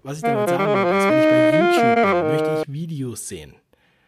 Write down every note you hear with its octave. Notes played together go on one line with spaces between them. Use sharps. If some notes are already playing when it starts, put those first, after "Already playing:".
A#3
G#3
F3
G3
G#3
G3
F3
G3
D#4
D#4
F4
A#3
A#3
G3
F3
D#3